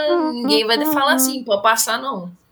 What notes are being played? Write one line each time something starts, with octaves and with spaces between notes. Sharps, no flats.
F4
D#4
C4
D4
D4
D#4
D4
C4